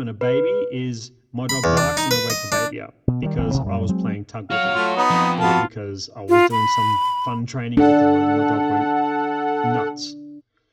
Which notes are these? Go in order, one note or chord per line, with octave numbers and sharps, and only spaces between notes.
B4
B5
E2
D4
D#4
B4
D#5
D4
B2
D#3 F#3 G3
G1 E3 A#3 C4
A1 C3
F#2 G3
F#3 G#3 C4
F#4 C#5 F5
A3 F4
B3 D#4
F2
B3 F4 F#4 A5
F4
B5
D4 A4 F#5